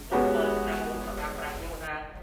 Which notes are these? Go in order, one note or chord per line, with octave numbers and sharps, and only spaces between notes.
G#3 B3 C#4 F#4 G4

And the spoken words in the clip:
7ឆ្នាំមុនគាត់បានប្រាប់ខ្ញុំថា